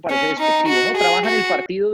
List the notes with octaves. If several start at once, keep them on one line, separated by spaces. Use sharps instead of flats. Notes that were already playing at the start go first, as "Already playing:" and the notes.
C#4
D#4
F#4
G#4
F#4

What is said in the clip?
parece despectivo, ¿no? Trabajan el partido